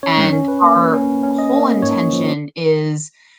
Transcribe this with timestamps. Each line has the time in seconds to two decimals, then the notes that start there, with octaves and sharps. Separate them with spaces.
0.03 C#4 C#5
0.33 C#4
0.48 B4
0.62 A#3
0.93 C#4
1.23 C#4
1.38 D#5
1.52 A#3
1.82 G#2 C#5
2.13 F3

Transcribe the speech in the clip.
Hmm. And mm. our whole intention is